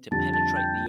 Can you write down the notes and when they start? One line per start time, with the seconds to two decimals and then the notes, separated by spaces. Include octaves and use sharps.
0.11 F2 D3 G3 A5 A6
0.34 A5 A6
0.56 G5 G6